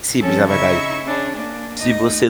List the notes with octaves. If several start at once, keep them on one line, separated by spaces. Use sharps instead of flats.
F3 C4 C#4 A4
C#3 D#4 E4 E5 C#6 G#6
C#4 D4 G#4
A#3 D4
D2 D#4 D#5